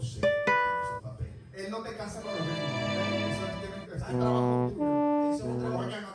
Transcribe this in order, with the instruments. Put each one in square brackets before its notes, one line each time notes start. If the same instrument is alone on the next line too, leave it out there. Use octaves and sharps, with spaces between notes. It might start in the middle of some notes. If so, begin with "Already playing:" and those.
[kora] D5
B4
[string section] G#1 G#2 B2 E4 D5
[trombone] B2
D4
B2